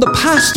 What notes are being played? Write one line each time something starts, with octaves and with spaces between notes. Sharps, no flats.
C#3 B3 D#6
G#6